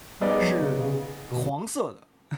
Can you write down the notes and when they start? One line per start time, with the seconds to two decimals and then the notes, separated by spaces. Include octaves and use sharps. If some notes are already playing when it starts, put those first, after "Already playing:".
0.21 G3 B3 D#4 G#4 B4 D5
0.41 F#3
0.61 C#3
0.78 C3
0.82 C#3
1.31 B2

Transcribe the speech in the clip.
是黄色的。